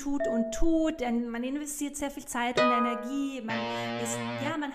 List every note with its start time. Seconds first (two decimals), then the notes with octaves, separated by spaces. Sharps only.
0.20 E5
2.57 B4 D#5 G#5
3.50 A#2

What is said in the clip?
tut und tut, man investiert sehr viel Zeit und Energie, man ist, ja, man